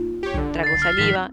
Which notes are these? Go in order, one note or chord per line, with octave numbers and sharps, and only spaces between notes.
G4 C#5
D3
A6 C7
F6
G#2 D#3 F3 B6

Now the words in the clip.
Tragó saliva